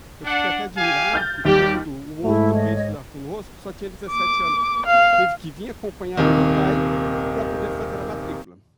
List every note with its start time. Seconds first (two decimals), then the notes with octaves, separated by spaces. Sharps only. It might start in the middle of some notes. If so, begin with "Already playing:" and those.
0.25 D4 F#5
0.77 G4 F5 G#5
1.14 F6 G6 A6
1.45 D#2 G3 G4
2.24 G#2 A3 E4
2.53 C#5 D#5
4.10 D6
4.87 F5
6.17 D#1 C3 D#3